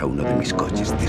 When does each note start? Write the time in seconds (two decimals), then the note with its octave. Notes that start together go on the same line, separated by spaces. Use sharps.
0.22 B2
0.47 F#2
0.72 G#2
0.86 A2